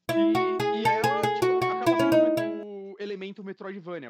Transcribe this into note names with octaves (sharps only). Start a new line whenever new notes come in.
E4
F#4
G#4
A4
G#4
G#4
F#4
F#4
E4
C#4
D#4
E4